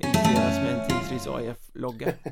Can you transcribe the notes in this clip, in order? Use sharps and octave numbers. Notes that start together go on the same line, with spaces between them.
C#4
A3
A3
C#4
F4